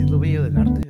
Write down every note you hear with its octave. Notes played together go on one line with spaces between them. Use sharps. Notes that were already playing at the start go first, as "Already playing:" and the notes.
Already playing: F#1 F#2 D3 B3
D2 D3 A3
B3